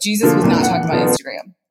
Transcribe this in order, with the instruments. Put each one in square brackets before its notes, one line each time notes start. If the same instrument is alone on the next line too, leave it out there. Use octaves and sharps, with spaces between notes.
[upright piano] D3 F3 A#3
F1 C2 A#2
F#5
D#1 F3 B3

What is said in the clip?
Jesus was not talking about Instagram.